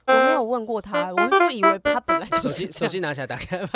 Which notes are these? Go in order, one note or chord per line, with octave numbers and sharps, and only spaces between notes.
C4
D4
F4
G4
F4
E4
D4
E4
E4